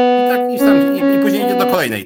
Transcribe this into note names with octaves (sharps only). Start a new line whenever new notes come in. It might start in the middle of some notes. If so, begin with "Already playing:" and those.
Already playing: B3
C#4
C#4
B3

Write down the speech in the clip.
I tak i sam i, i później idzie do kolejnej